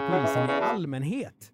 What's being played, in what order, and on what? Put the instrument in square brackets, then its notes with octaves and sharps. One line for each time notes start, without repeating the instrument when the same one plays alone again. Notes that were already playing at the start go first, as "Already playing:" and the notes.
Already playing: [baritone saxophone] C#3
[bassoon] F#3
E3
D#3
[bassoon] E2 [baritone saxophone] C#3
[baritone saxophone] B2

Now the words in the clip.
polisen i allmänhet,